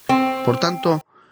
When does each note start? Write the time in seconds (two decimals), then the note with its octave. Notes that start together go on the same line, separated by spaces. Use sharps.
0.09 C4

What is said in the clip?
Por tanto,